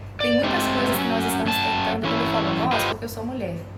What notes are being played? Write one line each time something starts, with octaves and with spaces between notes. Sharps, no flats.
D5
G#3 A3 C4 G4
F#3 C4 C#4
F#2 A5
E3 C#4 E4
F4 G4 B4 C5 D#5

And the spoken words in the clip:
Tem muitas coisas que nós estamos tentando, quando eu falo nós, porque eu sou mulher,